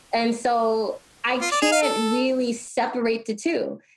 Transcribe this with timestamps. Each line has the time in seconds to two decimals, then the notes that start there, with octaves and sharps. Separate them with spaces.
1.41 F4
1.52 D5
1.62 G#4
1.72 F5
1.82 A4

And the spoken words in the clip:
And so i can't really separate the two